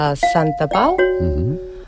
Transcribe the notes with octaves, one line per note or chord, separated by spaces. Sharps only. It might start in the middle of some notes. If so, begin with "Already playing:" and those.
F5
D5 G5
F#4 C#5